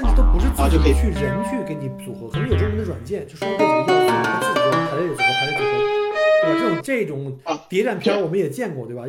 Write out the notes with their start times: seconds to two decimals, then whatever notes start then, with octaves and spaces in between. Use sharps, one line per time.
0.04 F1
0.39 C2
0.58 C#2
1.16 G3
2.34 D3
2.52 F2
3.42 G3
3.59 D#4
3.88 F#4
4.08 A#2
4.24 A2
4.42 C5
4.56 D5
4.72 E3
5.19 G5
5.59 G#4
6.13 D#5
6.44 E4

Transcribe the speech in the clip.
甚至都不是啊就可以自己去人去给你组合，可能有专门的软件，就输入这几个要素，它自己就排列组合，排列组合，对吧？这种这种啊谍战片儿我们也见过，对吧？